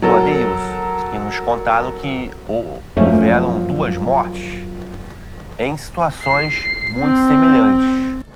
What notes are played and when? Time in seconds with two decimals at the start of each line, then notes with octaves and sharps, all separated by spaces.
0.02 F#3 A4 A#4
2.97 F#2 F3 A3 A#3 C#4
6.23 C7
7.01 C4